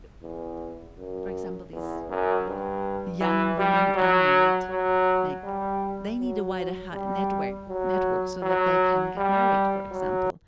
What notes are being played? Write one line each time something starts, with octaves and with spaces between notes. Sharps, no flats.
E2
F#2
E2
F#2
G2
E3
G3
F#3
F#3
G3
F#3
G3
F#3
F#3
G3
F#3